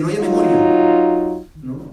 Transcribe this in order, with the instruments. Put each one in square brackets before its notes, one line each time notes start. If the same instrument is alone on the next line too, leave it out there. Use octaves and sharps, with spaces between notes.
[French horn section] F#3 D#4 F4